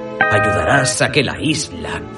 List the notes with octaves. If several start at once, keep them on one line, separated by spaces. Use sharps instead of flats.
D#5 G5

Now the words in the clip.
ayudarás a que la isla